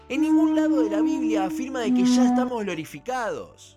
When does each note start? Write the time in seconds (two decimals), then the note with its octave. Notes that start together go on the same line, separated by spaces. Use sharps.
0.16 D#4
1.85 B3